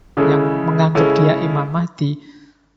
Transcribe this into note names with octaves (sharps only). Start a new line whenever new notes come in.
C#3 G#3 C#4 E4 A4
C#3 G#3 C#4 E4 A4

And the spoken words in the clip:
yang menganggap dia Imam Mahdi